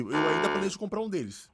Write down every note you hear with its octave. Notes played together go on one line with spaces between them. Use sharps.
D2